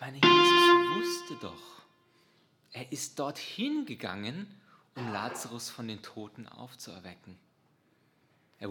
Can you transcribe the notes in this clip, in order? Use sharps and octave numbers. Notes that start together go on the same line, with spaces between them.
F4